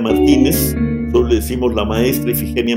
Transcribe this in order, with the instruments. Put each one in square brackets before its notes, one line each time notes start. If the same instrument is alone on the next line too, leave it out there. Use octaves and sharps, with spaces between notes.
[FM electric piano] D2 D4 F#4
D2 C4 D#4
D3 A3
D3 A#3
D2
D2
D2
D2
D3
D3 A#3 D4
D2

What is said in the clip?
Martínez. Nosotros le decimos la maestra Ifigenia